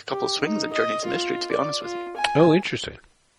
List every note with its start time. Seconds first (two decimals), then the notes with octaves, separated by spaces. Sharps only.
0.11 G4
0.41 D#4
0.73 D#5
1.05 F4
1.52 D5
1.83 F4
2.17 G#5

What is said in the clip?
a couple of swings at Journey to Mystery. To be honest with you, Oh, interesting.